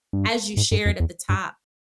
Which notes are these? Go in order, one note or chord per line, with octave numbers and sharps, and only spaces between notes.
G2
G#2
G2
F2
E2
G2